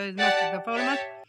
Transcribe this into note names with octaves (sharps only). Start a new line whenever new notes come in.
G4 D5 F#5 A5
G4 C#5 E5 A5